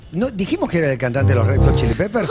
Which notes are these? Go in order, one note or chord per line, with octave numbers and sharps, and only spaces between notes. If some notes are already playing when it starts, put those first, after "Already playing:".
G2
C2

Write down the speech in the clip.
¿No, ¿Dijimos que era el cantante de los Red Hot Chili Peppers?